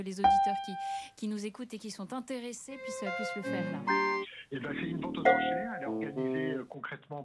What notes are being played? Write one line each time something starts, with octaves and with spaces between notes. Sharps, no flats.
G5
C5
F5
A#2 G3 C#4 C5
D4 G4 A#5 C6 G6 A6
D#1
C5 F5 F#5
A2
C3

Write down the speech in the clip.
les auditeurs qui, qui nous écoutent et qui sont intéressés puissent, puissent le faire là? Eh ben, c'est une vente aux enchères. Elle est organisée euh, concrètement